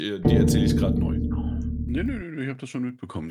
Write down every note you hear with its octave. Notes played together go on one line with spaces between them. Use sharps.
D1 E2 A#2 D3